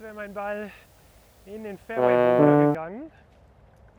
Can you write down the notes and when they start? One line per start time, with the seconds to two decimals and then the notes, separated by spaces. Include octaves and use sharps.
1.97 B2
2.39 D3